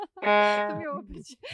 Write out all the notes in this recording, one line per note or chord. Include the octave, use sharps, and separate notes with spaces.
G#3